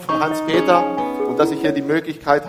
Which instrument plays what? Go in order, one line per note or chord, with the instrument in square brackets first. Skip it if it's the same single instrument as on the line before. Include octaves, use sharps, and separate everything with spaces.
[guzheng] D#4 [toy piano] C#6
[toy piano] D#5
[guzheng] C#4 [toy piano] G#4
[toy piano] G#5
[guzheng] B3 [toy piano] G#5
[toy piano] G#4
E4
C#5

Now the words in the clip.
von Hans-Peter und dass ich hier die Möglichkeit